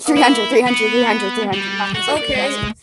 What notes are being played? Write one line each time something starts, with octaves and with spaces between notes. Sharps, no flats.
E4
B3
G3
F#4
D5
G#3